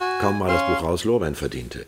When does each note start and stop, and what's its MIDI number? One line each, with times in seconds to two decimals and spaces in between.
0.01 0.31 66
0.01 0.39 80
0.48 0.77 61
0.48 0.77 77
0.48 0.77 84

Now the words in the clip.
kaum mal das Buch raus Lorbeeren verdiente.